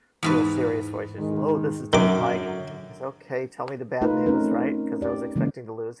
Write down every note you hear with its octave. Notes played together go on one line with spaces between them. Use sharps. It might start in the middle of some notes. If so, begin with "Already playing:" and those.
E2 G#2 B4
D#3 G#3
F#2 D3 D#3 F#3 D6
A3 D#4 F4 A#4 B4
A3 C4 C#4 D#4 A#4
G4 D5
C#3 E3 G#3 A#3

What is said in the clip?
real serious voice, he says, hello, this is Dave Pike. I said, okay, tell me the bad news, right? Because I was expecting to lose.